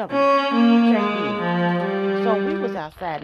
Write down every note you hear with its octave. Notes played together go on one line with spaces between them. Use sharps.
C#4
A#3
G#3
F3
G3